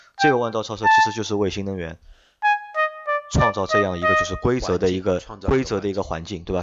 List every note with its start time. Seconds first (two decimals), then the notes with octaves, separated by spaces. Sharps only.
0.20 G5
0.84 A5
2.44 G#5
2.76 D#5
3.07 D5
3.39 D5
3.71 D#5
4.03 D#5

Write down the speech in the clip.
这个弯道超车其实就是为新能源创造这样一个就是规则的一个规则的一个环境，对吧？